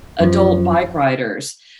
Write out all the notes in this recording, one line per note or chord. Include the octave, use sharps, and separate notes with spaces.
F#2 F3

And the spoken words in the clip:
adult bike riders.